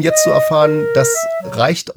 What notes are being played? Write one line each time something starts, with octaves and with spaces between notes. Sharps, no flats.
D#5
A#4
E5
F#3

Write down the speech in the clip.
jetzt zu erfahren, das reicht